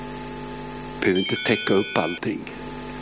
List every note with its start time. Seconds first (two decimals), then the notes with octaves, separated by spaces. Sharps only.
1.05 D7
1.15 G7
1.26 C#7
1.36 F#6
1.46 D#7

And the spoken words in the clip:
Behöver inte täcka upp allting.